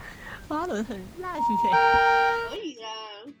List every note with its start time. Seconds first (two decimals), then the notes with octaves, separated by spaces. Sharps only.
1.37 A#5
1.72 A#4 G5